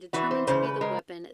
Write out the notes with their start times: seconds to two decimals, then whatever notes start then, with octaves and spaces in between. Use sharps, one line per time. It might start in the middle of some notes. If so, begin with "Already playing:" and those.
0.13 E3 F#4
0.31 C5
0.47 C#3 C5
0.64 B4
0.81 G#3 A#4